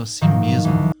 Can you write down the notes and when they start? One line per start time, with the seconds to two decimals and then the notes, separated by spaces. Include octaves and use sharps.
0.21 G#2 D#3 F3 F#3
0.64 D2 E3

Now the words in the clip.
a si mesmo,